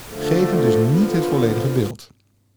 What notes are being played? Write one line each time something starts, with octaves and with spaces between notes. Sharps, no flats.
D3 F3 A3
D3 F3 B3 F4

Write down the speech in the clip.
geven dus niet het volledige beeld.